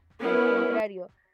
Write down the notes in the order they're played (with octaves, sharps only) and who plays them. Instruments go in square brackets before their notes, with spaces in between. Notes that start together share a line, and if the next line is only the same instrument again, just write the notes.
[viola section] B3 C#4 E4 [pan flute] A#4